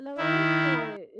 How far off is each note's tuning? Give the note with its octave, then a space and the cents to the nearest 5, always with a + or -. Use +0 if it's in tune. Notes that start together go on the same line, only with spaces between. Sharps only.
D#3 +0 E4 +0